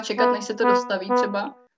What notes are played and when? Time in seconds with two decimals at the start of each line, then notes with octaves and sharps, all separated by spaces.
0.18 B3
0.64 B3
1.10 B3